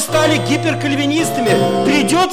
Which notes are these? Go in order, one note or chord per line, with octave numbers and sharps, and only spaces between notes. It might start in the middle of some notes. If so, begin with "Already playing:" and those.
A#2 B4
C#3 A3
C2 C3 F4 A#4 F#5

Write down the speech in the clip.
стали гиперкальвинистами. Придет